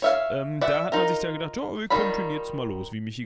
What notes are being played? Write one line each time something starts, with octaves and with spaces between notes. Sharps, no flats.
C#5 E5 F5
D5 E5 F#5
D#4 F4 A#4
D#3 G3 F4 B5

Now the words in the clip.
Ähm, da hat man sich dann gedacht, ja, wir könnten jetzt mal los, wie Michi